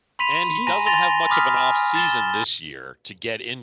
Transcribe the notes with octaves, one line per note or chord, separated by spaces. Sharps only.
B5 C6 B6 D#7 F7
G#5 A#5 C6 A#6 D#7
G#5 C6 A6 A#6 F7 G7
B5 C6 D6 D#6 F6 B6
G#5
A6 E7 G7